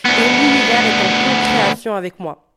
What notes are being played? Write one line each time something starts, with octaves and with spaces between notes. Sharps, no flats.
D2 B3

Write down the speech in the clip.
Et l'univers est en co-création avec moi.